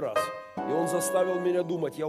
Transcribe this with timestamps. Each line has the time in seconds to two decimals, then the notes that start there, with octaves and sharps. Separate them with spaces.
0.16 C5 D#5
0.57 E3 G3 C#4 D4 C#5 F#5 A5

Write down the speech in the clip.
раз, и он заставил меня думать. Я